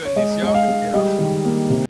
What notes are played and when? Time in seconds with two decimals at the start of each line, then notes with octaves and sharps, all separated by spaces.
0.05 C#5
0.16 G#3 D#5
0.42 G#3
0.48 D#5
0.54 F5
0.68 G#3
0.94 G3 D#5
1.19 D#3
1.45 A#3
1.70 C3